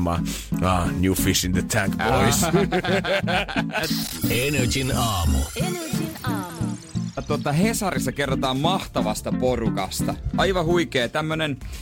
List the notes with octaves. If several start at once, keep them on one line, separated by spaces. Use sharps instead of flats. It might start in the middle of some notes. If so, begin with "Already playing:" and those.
E3 G#3 C#4
E3 G#3 C#4
D3 F3 G#3 C#4
D3 F3 G#3 C#4
F3 G#3 B3
F3 G#3 B3
E3 G#3 B3
E3 G#3 B3
A#2 F3 G#3
A#2 F3 G#3
E3 A3 C#4
E3 A3 C#4
A#2 G3 B3 D4
A#2 G3 B3 D4
B2 G#3 C4
B2 G#3 C4
D3 F3 A3
D3 F3 A3
A#2 F#3 A3 D4
A#2 F#3 A3 D4
A#2 F3 A3
A#2 F3 A3
E3 A3 C#4
E3 A3 C#4
D#3 G#3 B3 D4
D#3 G#3 B3 D4
F3 A3 C4
F3 A3 C4
D3 F#3 B3 D4
D3 F#3 B3 D4
D#3 G3 B3
D#3 G3 B3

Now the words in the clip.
Mä oon, ah, new fish in the tank, boys. Energin aamu. Energin aamu. Tuota, Hesarissa kerrotaan mahtavasta porukasta. Aivan huikea tämmönen